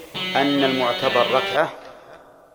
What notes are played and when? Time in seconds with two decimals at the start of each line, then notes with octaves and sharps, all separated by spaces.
0.16 F#3
0.58 F#3
1.02 A3
1.09 G3
1.18 F#3
1.27 G3